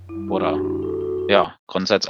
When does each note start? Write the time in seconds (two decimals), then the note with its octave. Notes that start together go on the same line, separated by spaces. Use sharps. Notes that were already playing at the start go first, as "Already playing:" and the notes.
Already playing: F#2
0.09 E4
0.16 G3
0.28 D4 F#4
0.40 F#2 G4
0.46 D4 F#4
0.63 D3 E4 G4
0.83 F#4 A4
0.88 D3
1.01 F#4 A4
1.13 F#2
1.18 F#4 A4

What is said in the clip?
Oder ja, grundsätzlich.